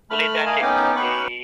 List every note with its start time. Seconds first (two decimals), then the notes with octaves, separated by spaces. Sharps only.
0.10 A3 B5 F6
0.46 A#4 D#5 F5 G#5
0.61 B3 C#4 D#4 G5 D6
0.96 B4 B5 C#6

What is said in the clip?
Bu nedenle e,